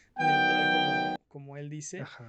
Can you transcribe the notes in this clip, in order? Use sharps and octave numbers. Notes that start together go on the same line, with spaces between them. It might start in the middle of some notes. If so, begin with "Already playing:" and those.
D#3 F#3 B3 G5